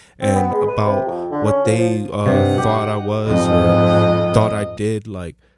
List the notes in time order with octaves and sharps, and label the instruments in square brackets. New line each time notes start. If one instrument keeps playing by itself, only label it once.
[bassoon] C4
B3
G#3
B4
C3
F2
D3
C#4
F3
F3
[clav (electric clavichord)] G2 C3 [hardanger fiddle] D#4 F#5
[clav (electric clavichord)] G4
[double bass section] F2 G#2 [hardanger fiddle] D#5